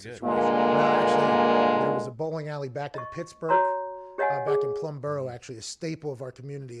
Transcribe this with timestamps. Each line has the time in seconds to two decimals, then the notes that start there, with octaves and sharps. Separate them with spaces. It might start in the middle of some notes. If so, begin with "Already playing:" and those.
0.24 G2 A#2 D3 G#3 A#3
2.94 D#5 C#6
3.49 F#4 C#5 A#5 C6
4.18 G4 C#5 D#5 F5 F#5 G#5
4.47 G#4